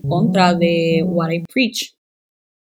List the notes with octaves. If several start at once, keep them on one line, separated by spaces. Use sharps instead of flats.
C#3
D#3
E3
F#3
F#3
F#3
F#3
F#3
E3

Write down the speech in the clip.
contra de what I preach.